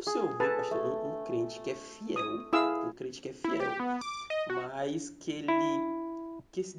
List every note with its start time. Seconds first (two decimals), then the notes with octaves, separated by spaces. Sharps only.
0.07 G#4
0.40 A4 B4 A5
0.71 A3
2.16 D#6
2.53 E4 G#4 F5 E6
3.44 E4
3.60 G4
3.80 B3
4.01 D6
4.30 D#5
4.50 F#4
5.48 E4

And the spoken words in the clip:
o senhor vê, pastor, um, um crente que é fiel, um crente que é fiel, mas que ele que esse